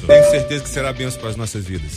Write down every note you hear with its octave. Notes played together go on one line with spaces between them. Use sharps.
D5